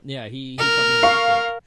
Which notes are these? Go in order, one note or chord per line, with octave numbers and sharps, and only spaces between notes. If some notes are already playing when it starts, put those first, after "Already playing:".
A#4
F5 C#6